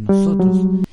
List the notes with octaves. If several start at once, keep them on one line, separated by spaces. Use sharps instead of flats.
G3
F#3